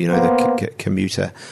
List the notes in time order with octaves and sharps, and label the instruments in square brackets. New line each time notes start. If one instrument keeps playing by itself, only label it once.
[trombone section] A#3 C5 [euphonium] B3